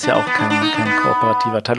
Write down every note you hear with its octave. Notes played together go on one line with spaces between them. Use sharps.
D4
D4
B3
D4
D4
D#4
D4
B3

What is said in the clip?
ist ja auch kein, kein kooperativer Teil.